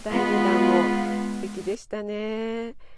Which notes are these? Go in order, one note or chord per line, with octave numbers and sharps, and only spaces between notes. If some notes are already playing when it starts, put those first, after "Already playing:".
G#3 B3 F4